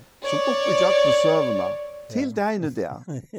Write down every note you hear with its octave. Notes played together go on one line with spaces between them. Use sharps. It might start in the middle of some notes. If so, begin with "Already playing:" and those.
C#5 D5